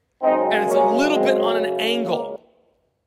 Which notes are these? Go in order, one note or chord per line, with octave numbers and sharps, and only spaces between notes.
F#2 C#3 G#3 C4 D#4
A#3 C#4
G#3 C4
C#2 C#3 A#3